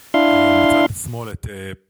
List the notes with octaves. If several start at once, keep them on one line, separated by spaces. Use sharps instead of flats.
D4 E4 F5 C6